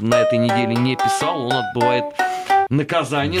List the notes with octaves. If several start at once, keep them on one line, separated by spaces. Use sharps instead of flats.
D#5
G3
E3
G4
C#4
F#5
D4
F#4
G4